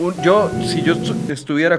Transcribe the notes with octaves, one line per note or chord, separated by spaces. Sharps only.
D#4 G4 F#5
E3 F3 F4 F#4 D5
B2 G3 A3 F4 A#4
C#3 F3 F#3 D4 G#4 A#4
D3 A#3 B3 G#4 B4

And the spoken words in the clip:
yo, si yo estuviera